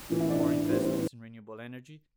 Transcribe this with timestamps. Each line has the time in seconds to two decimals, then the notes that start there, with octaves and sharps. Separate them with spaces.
0.10 A1 A2 E3
0.20 E4 E5
0.30 D4 D5
0.69 A1 A2 G3 B3 C5
0.84 C5